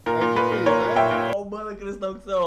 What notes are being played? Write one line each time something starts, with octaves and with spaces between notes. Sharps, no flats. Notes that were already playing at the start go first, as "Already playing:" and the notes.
A#2 A#4
A#2
A#2 B4
A#2
A#2 A#4 C#5
A#2
A#2 E5 G5
A#2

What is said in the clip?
É de Luiz, né? Qual banda cristã que você usa?